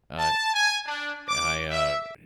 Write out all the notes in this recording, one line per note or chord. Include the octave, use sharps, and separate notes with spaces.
A5
G#5
D4
D6
E5